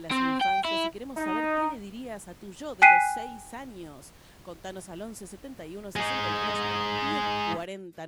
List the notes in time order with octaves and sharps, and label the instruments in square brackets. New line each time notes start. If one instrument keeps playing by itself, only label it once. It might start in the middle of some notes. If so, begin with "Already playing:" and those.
[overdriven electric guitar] C4
G5
E4
[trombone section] D#4
[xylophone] G5 G#5 F#6 B6 C7 D#7
[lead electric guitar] G#3 D#4